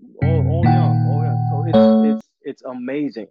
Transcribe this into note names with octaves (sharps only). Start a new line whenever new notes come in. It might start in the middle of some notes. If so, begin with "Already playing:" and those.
F#2 C3
A#2 D#3 F#5 G5
A3 C#5 F#5